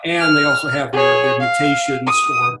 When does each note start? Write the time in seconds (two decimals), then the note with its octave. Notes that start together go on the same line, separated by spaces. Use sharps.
0.20 F6
0.93 G#4 C#5
1.40 F5
2.06 D#6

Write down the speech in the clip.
and they also have their their mutations or